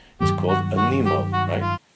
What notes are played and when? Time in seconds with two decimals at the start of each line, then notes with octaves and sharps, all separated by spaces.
0.21 G2 D#3 F#3 B3 G4
0.49 F#4
0.78 F#4
1.06 G4
1.33 F#4
1.62 F4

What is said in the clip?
is called a Nimol, right?